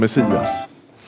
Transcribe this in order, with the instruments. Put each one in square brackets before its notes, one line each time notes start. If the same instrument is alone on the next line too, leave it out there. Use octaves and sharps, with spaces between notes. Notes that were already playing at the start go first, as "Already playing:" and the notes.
[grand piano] A2 F3 C5 E5
D5 F5
E5 G5